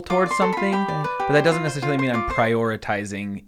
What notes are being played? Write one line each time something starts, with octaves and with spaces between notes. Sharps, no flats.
F4 D6
D5 C6
A4
F4 B5
G4 B5
D5
B4
G4
C5
F4
C5
F4
C5 C6
F4 D6
C5 C6